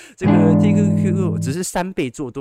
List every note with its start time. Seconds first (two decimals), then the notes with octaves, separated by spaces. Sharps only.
0.24 G#2 E3 G#3 D4